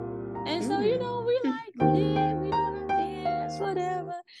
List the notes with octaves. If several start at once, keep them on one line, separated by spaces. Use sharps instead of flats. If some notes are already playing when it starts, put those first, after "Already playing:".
Already playing: C2 A#2
A#5
D#2 D#3 C4 G5
G5
A#5
G5
F5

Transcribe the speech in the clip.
And so, mm-hmm. you know, we like lit, we doing our dance, whatever.